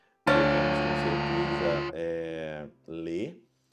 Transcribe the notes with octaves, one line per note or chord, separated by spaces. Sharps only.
D2 F3 C#4 D4 F4 C#5 A6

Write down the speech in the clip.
devemos com certeza é, ler.